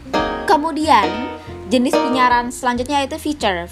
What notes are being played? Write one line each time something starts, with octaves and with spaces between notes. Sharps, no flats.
D#3 F#3 A#3 D#4 G#4
B3 D#4 A#4
A#3 D#4 A#4 D5